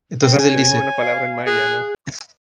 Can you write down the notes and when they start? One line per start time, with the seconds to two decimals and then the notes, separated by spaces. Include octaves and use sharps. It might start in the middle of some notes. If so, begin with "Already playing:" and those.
0.22 C4
0.39 C#5 G#5
1.01 F5
1.47 G#4 F#6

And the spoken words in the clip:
Entonces él dice, una palabra en maya, ¿no?